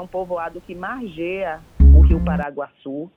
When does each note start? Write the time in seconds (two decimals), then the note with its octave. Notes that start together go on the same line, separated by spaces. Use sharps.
1.80 C#2
2.10 F3